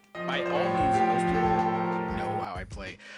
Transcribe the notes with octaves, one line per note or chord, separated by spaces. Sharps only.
F3 D#5
F3 D5
C5
A2 C#5
A2
F3 G4
F3
A2 A4
A2
A4
F3 A#4
F3
A2